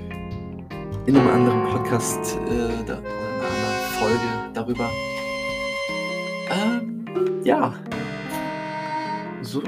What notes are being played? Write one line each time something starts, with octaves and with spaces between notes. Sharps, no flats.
A2 F3 A3 F4 F#4
C5
F#4
A#4
C#5 C6
F4 F#4
C2 D3
D#4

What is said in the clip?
in einem anderen Podcast äh, oder in einer anderen Folge darüber. Ähm, ja, so